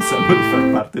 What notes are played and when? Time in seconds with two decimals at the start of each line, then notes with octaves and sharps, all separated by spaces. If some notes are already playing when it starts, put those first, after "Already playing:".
Already playing: A3 G4
0.09 A4
0.31 A2
0.51 C4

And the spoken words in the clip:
sanno di far parte